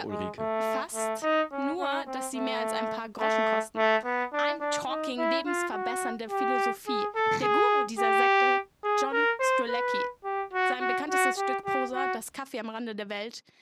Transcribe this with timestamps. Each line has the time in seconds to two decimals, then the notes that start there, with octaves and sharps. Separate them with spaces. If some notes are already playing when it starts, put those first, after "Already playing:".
0.09 G#3
0.39 A3
0.94 A3
1.22 D#4
1.51 C#4
1.79 C#4
2.07 C4
2.36 A3
3.20 A3
3.77 A3
4.04 B3
4.33 D4
4.60 D4
4.89 D#4
5.18 E4
5.46 F4
5.73 F#4
6.30 G4
6.87 G#4
7.15 A4
7.42 G#4
7.99 G4
8.83 G#4
9.12 A#4
9.40 C5
9.68 B4
10.24 G4
10.53 F#4
10.80 F#4
11.10 F#4
11.37 G4
11.65 G4
11.94 F#4